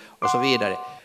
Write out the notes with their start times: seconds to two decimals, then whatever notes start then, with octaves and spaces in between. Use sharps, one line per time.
0.22 F#5 C6 D6